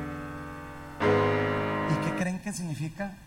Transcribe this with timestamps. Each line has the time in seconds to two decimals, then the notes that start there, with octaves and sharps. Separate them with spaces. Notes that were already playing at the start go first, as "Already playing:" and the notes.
Already playing: E2 D3
1.00 G#1 G#2 G#3 B3